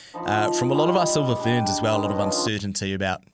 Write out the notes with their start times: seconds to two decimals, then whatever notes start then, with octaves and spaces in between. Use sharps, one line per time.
0.14 F3 D#4 A5 B5
0.73 G3 G#3
1.40 D4 G5
1.89 D#3 G#3 D4 B4
2.05 C#4 D#5
2.24 D4 F4 A5